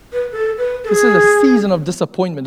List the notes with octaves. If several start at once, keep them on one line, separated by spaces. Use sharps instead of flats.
B4
A4
B4
A4
G#4